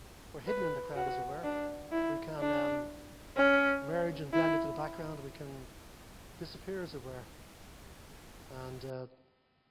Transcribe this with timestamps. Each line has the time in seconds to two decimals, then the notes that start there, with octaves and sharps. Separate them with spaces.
0.47 B4
0.95 F#4
1.44 D4
1.92 E4
2.40 D4
3.37 C#4
4.33 E4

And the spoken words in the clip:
we're hidden in the crowd, as it were. We can um, merge and blend into the background. We can disappear, as it were. And uh,